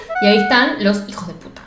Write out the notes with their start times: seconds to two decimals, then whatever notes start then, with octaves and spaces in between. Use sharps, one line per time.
0.09 E5
0.15 F#5
0.35 F#5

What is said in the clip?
Y ahí están los hijos de puta.